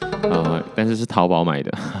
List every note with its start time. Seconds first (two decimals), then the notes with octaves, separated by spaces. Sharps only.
0.02 F#4
0.13 G3
0.23 G#3
0.34 B3
0.45 C4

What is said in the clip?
呃，但是是淘宝买的，